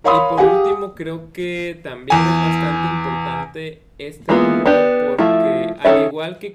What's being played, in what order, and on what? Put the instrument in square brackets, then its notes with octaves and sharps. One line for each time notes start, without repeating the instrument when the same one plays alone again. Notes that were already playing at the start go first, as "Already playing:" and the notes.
[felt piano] A#4 C#5 F5 B5 C6 D#6
G4 G#4 F5 F#5 G#5
[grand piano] E2 G#5
[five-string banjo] E3 G#3 A#3 B3 F4
B3 D4 G4
F3 A3 E4
D#3 C#4 A4 D5 E5